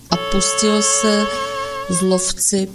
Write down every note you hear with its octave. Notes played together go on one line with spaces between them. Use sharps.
A4 C#5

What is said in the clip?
a pustil se z lovci